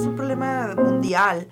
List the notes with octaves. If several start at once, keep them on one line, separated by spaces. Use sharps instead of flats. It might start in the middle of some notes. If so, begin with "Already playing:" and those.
Already playing: A#2 G#4
F3
A#2 C4 C5